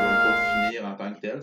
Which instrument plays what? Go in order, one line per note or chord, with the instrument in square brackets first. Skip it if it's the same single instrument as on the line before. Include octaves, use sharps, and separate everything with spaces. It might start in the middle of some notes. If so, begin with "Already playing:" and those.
Already playing: [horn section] A#2 G#3 F5